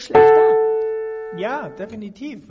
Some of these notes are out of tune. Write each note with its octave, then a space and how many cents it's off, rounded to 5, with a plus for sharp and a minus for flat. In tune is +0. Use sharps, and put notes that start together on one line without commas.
A4 +0 F#5 +0